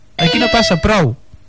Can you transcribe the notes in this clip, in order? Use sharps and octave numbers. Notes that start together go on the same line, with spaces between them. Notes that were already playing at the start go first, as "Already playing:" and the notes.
F5
B4
D#4
E5